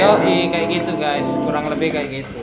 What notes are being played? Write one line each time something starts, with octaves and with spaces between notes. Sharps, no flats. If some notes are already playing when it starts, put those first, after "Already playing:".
Already playing: D2 C#3 E3 A3
F2
F#2
G#2
G2 C3 E3 A3 D4
F2
E2
F2